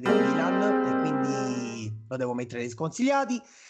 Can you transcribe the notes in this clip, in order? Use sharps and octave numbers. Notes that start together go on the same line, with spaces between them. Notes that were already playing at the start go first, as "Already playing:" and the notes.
G3 G#3 A#3 C4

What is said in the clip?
del Milan e quindi lo devo mettere nei sconsigliati.